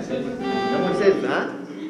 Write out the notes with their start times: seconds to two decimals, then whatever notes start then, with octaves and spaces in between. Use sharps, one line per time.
0.10 B3
0.26 B3
0.41 G3 G4
0.51 A3
0.61 B3
0.72 B3
0.87 B3
1.03 E4